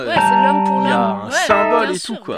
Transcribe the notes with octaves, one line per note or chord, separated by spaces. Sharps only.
G3 A5 A#5 G6
D#4 A4 E5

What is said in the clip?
euh, Ouais, c'est l'homme pour il l'homme. y a un symbole et tout, quoi.